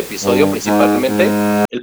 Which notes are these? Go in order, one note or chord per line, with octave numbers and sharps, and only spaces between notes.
G2
G#2
G#2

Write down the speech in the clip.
episodio principalmente. El